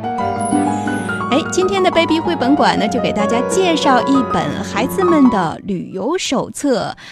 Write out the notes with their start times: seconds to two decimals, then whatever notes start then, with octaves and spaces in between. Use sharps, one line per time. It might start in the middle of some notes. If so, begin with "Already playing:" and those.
0.03 A#3 F#5
0.20 F5
0.36 G#2 F5
0.51 F#5
0.66 G#2 G#5
0.87 F#6
0.99 F#3
1.09 F6
1.20 C#6
1.31 A#3 D#6
1.45 F6
1.62 G#2 D#6
1.77 C#6
1.93 G#2 B5
2.08 A#5
2.25 F#3 G#5
2.40 F5
2.56 G#3 F#5
2.77 F5
2.88 F#2
2.98 D#5
3.19 F#2 C#5
3.31 A#4
3.35 B4
3.51 F3 A#4
3.67 B4
3.83 G#3 C#5
3.98 B5
4.13 F#2 D#6
4.30 D#6
4.46 F#2
4.77 F3
5.02 D#6
5.08 F#3 C#6
5.25 B5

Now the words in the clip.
哎，今天的 baby 绘本馆呢，就给大家介绍一本孩子们的旅游手册，